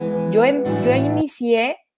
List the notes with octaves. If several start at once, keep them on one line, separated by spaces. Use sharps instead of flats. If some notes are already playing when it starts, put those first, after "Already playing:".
Already playing: E3 G#3 B3
A2 E3 A3 D4 F#4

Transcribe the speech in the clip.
yo, en, yo inicié